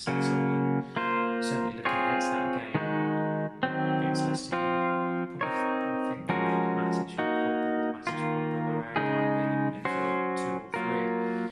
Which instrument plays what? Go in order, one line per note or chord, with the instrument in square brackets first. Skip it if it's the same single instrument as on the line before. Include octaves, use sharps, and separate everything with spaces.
[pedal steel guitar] C#3 F#3 A#3
A#3 F4 C5
C4 F4 G#4 C#5
D#3 G#3 D#4 F#4
D#3 F#3 C4
F3 C4 F4
C4 D#4 A#4 C#5
F3 G#3 C#4 F#4 A#4
A#3 D#4 F#4
D#3 A#3 F4
C#3 G#3 D#4 G#4
F#3 C#4 F#4 C5
F#3 A#3 F4 A#4